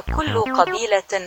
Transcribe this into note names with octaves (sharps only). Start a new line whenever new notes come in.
A#1
G#2
C4
F#4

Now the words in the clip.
كل قبيلة